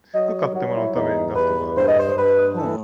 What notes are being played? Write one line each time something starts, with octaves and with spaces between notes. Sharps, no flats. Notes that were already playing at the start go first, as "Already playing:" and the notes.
F#3 D#5
D#5
F#3 F#4
E4
E2 D#4
E2 B4
G2 C5
D#5
C5
G2 B4
E3 A4